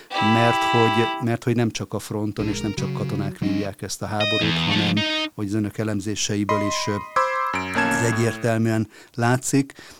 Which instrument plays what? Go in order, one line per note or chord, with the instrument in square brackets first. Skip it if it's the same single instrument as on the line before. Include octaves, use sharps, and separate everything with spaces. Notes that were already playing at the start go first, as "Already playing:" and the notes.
[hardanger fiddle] E4 G4
[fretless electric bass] A#1 G#3 [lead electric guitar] D4 A4
[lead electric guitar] A#4
[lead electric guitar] C#3 [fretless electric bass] F#3
[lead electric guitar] D2 D#5 [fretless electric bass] F#3 C#4
[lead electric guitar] D#5
E2
F3 A3
D#4
[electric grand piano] D#5 B5 C6
C5 B5 C6 D6 E6 G#6
F#2 D7
B1 A#3 C#4 A5 G#6 E7
A2